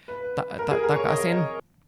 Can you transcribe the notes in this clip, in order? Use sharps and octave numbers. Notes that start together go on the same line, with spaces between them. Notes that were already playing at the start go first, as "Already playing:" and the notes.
B4
A#4
G#4
A#4
C#5
D#5